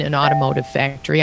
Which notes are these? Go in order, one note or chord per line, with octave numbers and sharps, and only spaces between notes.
E5 G5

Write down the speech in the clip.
an automotive factory.